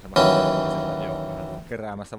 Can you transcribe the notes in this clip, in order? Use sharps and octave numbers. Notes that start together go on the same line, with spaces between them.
D#2 E3 F#3 C#4